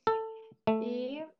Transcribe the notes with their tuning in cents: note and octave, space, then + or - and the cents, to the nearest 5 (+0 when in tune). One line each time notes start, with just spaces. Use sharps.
A4 +15
A3 +0